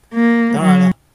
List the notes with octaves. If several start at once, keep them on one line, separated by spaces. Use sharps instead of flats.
A#3
F#3